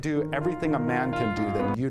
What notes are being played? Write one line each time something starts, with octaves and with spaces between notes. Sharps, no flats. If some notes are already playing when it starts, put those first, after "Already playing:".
D#3
F4
D#3
F4
F4
G#2
B3